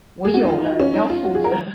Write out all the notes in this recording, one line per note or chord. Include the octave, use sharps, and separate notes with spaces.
G#4
F#4
D#4
F4
D#4
C#4
D#4
F4
F#4
G#4
A#4